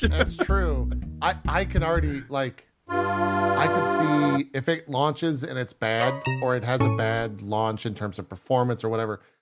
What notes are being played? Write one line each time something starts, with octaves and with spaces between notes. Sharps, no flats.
D#2
E3
B1
D#2
B1
D3
D#2
G2 F4
C#5 D#5 A#5 B5
C3 A#5 E7
A2 C#4 A4 C#6 D#7